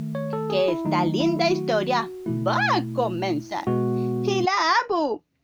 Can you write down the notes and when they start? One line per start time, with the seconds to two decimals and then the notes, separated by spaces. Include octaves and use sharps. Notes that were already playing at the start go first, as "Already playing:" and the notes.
Already playing: D#3 A3
0.15 C#5
0.33 A4
0.50 G#4
0.68 E4
0.85 D#3 F#3 A3 D#4
1.20 E4
1.56 F#4
2.26 B2 A3 E4
3.67 B2 G#3 B3 F#4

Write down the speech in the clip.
que esta linda historia va a comenzar. Y la Abu